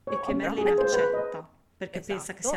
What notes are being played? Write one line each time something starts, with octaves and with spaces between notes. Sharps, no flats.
C#5
C#4
G#4
C5
B4
D#5